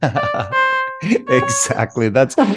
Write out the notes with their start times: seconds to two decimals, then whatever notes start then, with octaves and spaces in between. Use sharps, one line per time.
0.16 D5
0.53 C5
1.28 C#5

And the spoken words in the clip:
Exactly. That's